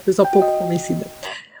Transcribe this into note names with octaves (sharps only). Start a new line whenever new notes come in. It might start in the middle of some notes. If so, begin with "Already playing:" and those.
G5
F#4
D#5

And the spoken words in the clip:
Pessoa pouco convencida.